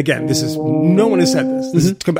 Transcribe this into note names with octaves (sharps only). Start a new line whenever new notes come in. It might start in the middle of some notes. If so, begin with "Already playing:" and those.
D#3
D#3
C4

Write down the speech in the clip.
again, this is no one has said this. This Mm-hmm.